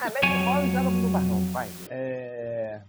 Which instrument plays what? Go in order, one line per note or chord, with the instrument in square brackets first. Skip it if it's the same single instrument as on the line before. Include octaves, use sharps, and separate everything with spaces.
[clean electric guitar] F2 F#3 C#5 G#5